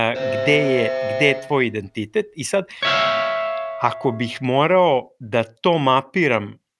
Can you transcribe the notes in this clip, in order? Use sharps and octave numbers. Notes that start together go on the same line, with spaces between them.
C5 E5
C#5 E5 F5